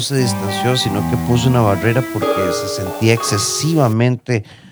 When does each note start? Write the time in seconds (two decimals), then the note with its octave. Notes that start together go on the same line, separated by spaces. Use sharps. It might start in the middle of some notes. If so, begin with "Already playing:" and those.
0.18 G#2 G3
0.48 G4
0.81 E2
1.26 A#3
1.65 E4
2.22 D4 G#4 A#4
2.86 A5
3.17 F#4 G#4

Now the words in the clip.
se distanció, sino que puso una barrera porque se sentía excesivamente